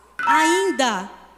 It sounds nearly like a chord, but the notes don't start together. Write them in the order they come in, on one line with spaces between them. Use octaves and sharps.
F#6 E6 A#5 A6 C7